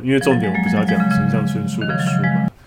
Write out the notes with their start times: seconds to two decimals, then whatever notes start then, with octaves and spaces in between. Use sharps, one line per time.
0.21 F3
0.31 F#3
0.44 G#3
0.55 F#3 A#3
0.66 F3
0.77 F#3
0.88 F3 G#3
1.00 C#3 F3
1.10 C#3 F3
1.81 D#3
1.90 C#3 F3
2.00 F#3
2.07 C#3 F3
2.23 F3 G#3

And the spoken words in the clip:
因为重点我不是要讲村上春树的书嘛。